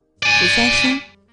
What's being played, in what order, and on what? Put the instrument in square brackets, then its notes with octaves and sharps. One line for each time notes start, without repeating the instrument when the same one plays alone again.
[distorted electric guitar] D5 G#5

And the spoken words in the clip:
俯下身，